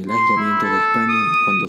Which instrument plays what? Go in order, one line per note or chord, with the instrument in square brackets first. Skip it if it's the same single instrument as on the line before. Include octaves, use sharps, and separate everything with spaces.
[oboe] C6
E4
A4
D#6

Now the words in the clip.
el aislamiento de España cuando